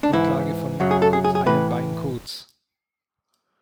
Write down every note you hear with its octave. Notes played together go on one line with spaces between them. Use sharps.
D4
G#2 E3 E4
F#2 C#3 F#3
G#4
A4
G#4
G#4
G#4
A2 E3 B4